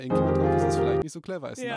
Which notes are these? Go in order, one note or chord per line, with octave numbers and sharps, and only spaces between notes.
F2 D#3 G#3 C4 G#4 C5
G4 A#4
F4 G#4
G4 A#4
G4 A#4